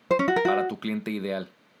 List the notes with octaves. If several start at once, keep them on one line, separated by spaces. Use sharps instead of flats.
C5
C#4
F#4
A#4
F#4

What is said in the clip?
para tu cliente ideal?